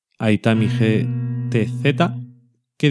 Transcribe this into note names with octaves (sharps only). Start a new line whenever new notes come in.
B2 A#3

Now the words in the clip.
Aitami GTZ, que